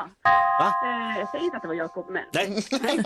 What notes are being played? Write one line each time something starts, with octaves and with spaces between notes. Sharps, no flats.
F5 G5 C6 D#6 G#6 A#6